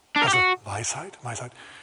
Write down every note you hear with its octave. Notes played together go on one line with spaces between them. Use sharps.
D4
A#4
G4
F#4